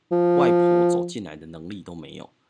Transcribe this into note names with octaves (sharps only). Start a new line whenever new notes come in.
F3